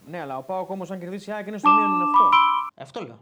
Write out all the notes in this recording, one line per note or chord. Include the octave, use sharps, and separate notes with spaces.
D4 A5 D6 E7
B5 D6
B5 C6 E6 D7 G7